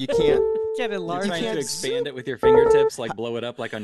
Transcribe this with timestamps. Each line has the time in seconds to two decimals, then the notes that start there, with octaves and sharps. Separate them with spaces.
0.12 A#4
0.20 A4
0.28 G4
0.35 A4
2.43 A4
2.54 A#4
2.66 A4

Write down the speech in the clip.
You can't. Get it large. Trying can't to expand zoom- it with your fingertips, like blow it up like on